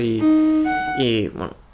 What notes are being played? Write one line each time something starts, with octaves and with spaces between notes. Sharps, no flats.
D#4
F#5